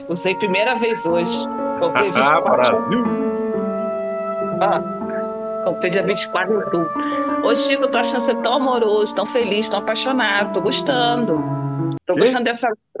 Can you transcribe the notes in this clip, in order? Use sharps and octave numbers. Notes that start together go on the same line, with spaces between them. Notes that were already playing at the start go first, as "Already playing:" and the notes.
Already playing: C#4
A#4
A#3 A4
A#3
C#4
C#4
C#5
A3
A#3 D5
A3
G3 E5
G3
F3 E5
G3
A3 E5
D5
D4
C#4
D4
C#4 C#5
A#3
D4
D4
A3 D4
G3 E4
F3
D3
C#3
E3